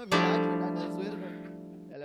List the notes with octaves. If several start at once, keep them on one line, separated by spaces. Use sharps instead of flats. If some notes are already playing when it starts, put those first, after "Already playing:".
F3 G3 A3 D4 E4 G4